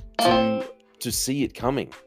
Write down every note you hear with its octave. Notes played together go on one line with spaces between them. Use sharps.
A#3
F3
C4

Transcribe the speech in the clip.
to to see it coming.